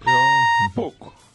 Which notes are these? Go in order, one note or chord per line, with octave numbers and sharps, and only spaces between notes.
A#5